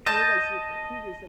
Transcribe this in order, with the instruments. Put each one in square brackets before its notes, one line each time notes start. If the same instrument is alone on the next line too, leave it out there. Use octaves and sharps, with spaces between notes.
[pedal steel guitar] D#5 [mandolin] A5 G6